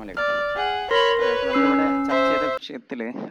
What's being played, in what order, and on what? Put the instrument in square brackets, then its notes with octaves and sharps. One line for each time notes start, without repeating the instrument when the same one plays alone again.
[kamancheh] D5 [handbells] F6
[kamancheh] G#4 F#5
[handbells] A#4 C6 A#6 [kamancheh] C#5 B5
[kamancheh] B4 C#5
[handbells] C#4 E6 C7
[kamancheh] C5 E5